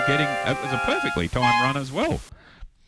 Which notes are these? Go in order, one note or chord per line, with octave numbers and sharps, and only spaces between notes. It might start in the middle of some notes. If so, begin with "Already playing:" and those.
Already playing: C4 G4 D5 F5
F5 G#5
G#5 C6